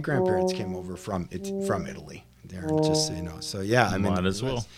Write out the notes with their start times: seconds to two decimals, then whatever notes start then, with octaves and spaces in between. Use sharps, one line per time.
0.11 F#3
1.36 G3
2.61 D#3